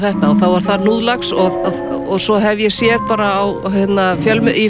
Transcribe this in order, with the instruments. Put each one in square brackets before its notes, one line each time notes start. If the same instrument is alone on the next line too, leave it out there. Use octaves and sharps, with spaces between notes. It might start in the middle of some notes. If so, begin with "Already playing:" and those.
[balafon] F#3 G#3 D4 E4
G4 C#5 G#5
F4
D4 F4 C5 C#5 E5 F#5
C#4 C5
[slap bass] C#2 [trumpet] C5
[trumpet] A#4
[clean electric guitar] B1 C#4 [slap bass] D#3 D4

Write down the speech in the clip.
þetta og þá var það núðlags og, og, og svo hef ég séð bara á, hérna, fjölmi, í